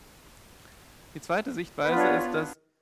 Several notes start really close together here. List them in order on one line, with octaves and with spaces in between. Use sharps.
B4 B3 F4 D4 C#5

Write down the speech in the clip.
Die zweite Sichtweise ist, dass